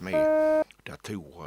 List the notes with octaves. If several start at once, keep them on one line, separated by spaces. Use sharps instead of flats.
D#4